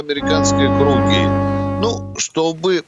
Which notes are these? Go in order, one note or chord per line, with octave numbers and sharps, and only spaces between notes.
G1 C#4